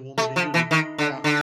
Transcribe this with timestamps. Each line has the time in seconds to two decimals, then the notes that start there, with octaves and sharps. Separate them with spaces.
0.18 A3
0.36 F3
0.54 E3
0.71 D#3
0.98 D3
1.24 D3